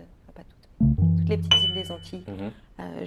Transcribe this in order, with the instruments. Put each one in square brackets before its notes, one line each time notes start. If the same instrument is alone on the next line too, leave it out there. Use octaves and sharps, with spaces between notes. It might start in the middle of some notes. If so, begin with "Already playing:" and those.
[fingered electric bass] C2 C#3 A3
F#2 E3
[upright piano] F#7